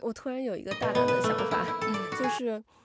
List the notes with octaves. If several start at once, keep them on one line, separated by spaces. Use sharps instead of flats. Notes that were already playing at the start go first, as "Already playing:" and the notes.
D#5
B2
B3
B4
A3
A#3
E4
E4
A4
D5
F#4
G#4